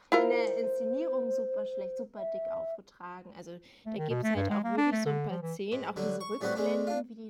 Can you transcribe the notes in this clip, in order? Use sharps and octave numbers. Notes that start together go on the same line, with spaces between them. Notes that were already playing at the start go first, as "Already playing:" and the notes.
E4 F4 A#4 C5
E5
A3
D#3
B2
A3
G2
G#3
A#3
D4
A3
D3
F3
E3
G#2
D3 F#3 G3
C#6
A2 G3 B3 C4 F#4 G4
G#3 A3 D4
D4 F4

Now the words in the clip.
in der Inszenierung super schlecht, super dick aufgetragen. Also da gibt es halt auch wirklich so ein paar Szenen, auch diese Rückblenden, wie die